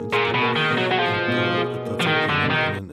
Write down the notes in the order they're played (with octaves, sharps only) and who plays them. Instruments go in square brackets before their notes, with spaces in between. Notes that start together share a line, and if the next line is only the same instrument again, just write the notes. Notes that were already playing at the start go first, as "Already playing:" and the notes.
Already playing: [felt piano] A#3 G#4
[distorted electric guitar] A#2 [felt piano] G#4
[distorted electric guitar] B2
[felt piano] A#3
[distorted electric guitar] D#3
[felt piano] B2
[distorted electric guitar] F#3
F#3
[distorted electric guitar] F3 [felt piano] G#4
[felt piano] B2
G#4
A#3
[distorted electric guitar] F3
D#3
[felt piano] G#4
[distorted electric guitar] D3
[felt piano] B2
[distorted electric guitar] D#3